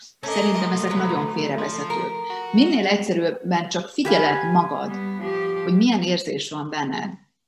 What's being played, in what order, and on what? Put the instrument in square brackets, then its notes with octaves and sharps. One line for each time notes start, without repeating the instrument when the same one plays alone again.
[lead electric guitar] A3 D4 [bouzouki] C#4 [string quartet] A4 A#4 D#5
[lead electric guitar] C2 F3 [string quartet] A3
[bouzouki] F#3 B4
[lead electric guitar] F3
[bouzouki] A#4
[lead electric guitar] F#4
[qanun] G4 B4 F5 [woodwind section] G#5
[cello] G3 B3
F3 G4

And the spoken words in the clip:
szerintem ezek nagyon félrevezetők. Minél egyszerűbben csak figyeled magad, hogy milyen érzés van benned,